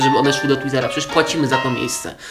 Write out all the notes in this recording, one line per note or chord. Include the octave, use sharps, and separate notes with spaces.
A5 A#5
G4 D5
C#5 D#6
C#4 A#4 D5
D#5 E5 A#5 C6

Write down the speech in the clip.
żeby one szły do Twittera. Przecież płacimy za to miejsce.